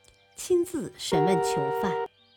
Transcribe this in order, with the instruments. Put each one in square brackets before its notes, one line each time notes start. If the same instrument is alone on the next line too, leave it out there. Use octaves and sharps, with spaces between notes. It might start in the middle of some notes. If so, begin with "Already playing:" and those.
[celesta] G4 F#5 [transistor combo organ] A#4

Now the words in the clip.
亲自审问囚犯。